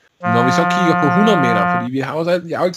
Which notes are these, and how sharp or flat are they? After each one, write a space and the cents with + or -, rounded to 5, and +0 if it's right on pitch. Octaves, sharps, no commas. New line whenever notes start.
F3 +20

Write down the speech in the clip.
Når vi så kigger på 100 meter, fordi vi har også, jeg har jo ikke